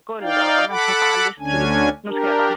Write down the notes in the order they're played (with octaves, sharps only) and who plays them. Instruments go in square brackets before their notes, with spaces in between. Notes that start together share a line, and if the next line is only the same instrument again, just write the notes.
[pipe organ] D#4 D5 F5 G5
A4 F#5 B5 D6
D2 D3 C#4 D4 G#5
D4 G4 A#4